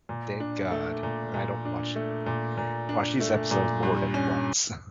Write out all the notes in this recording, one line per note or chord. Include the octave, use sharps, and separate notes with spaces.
A#2
D4
A3
A#2
A#2
D4
A3
A#2
A#2
D4
A3
A#2
G2
C#4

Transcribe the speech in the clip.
thank God I don't watch watch these episodes more than once